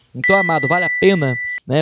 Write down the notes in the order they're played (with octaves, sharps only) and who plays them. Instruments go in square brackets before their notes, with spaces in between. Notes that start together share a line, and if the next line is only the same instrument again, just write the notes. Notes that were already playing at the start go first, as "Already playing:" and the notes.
[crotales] B6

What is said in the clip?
Então, amado, vale a pena, né?